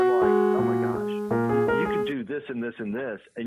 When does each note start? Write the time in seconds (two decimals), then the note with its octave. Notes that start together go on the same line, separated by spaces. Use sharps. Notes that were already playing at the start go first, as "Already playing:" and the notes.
Already playing: F#4
0.22 G#3
0.59 A#2
0.94 G#3
1.31 A#2 A#4
1.49 G#4
1.67 G#3 A#4
1.85 G#4